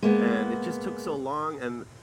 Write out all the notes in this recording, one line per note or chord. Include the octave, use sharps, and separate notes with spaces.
G#3 A#3 B3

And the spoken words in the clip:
and it just took so long, and